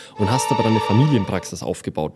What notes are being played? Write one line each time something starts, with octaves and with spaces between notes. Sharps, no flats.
A4 B4 D5 A#5